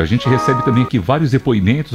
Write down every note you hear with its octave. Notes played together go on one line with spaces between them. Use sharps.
C#5
A#3 D#4 G#4 D#5
D#4 G4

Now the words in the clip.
A gente recebe também aqui vários depoimentos.